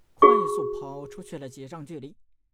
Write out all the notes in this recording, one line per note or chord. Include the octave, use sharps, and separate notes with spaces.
F#4 G#4 C#6